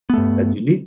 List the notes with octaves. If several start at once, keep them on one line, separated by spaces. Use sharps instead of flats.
G2 A3 B3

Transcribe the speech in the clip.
that you need